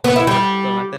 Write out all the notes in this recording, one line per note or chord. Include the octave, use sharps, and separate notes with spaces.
B3
E4
G3